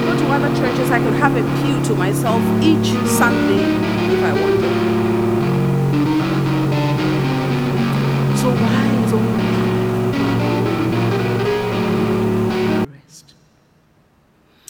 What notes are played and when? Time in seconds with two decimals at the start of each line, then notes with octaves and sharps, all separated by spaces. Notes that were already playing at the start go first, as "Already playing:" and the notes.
Already playing: C#3 F3 A#3
0.67 C#3 F3
1.47 C#3 F3
2.25 A2 F#3
2.93 B3
3.04 A2 F#3 A#3
3.22 C#4
3.30 D4
3.57 D#4
3.83 A2 F#3 E4
3.98 F4
4.09 F#4
4.35 G4
4.62 A2 F#3 F4
5.41 C#3 F#3
5.93 D4
6.06 D#4
6.19 C#3 F#3 E4
6.46 D#4
6.72 D4
6.98 C#3 F#3 D#4
7.24 C4
7.50 B3
7.77 C#3 F#3 A#3
7.94 G#3
8.03 A3
8.30 G#3
8.56 A#2 F#3 A3
9.34 A#2 F#3
10.13 A#2 F#3 C#4
10.40 D4
10.65 E4
10.92 A#2 F#3 F4
11.11 G4
11.19 F#4
11.39 G4
11.45 G#4
11.71 A2 F#3
12.50 A2 F#3 F#4
12.69 D#4